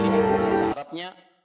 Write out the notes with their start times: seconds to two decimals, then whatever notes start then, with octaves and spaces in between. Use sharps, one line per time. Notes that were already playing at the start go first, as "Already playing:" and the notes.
Already playing: A2 G3 A#3 A4 A#4
0.12 A#4
0.20 A4
0.28 G4
0.36 A4
0.51 G4